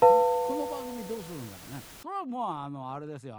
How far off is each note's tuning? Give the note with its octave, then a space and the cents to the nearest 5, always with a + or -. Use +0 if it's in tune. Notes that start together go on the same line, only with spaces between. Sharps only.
B4 +0 F5 +0 A5 +40